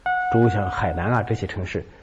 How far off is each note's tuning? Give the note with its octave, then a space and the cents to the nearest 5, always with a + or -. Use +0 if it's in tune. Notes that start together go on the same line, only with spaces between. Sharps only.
F#5 -20